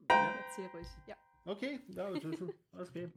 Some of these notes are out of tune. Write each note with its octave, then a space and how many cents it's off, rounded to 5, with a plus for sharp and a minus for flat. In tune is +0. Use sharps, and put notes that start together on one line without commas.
C5 -40 G5 +0 A#5 +20